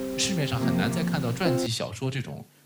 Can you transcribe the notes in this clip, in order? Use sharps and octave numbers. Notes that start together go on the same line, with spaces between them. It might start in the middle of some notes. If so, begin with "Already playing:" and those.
Already playing: G3 C4
C3 F3 A#3
C4 F4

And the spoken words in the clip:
市面上很难再看到传记小说这种